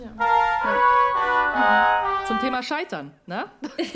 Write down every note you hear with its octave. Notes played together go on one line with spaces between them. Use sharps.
A#4 F5 A5
B4 C#5
D4 F#4 G4 B4
C4 G#4 D#5 F#5 G#5 A#5
G4